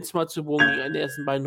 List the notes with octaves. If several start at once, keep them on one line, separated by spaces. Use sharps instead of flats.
G6 G#6 F7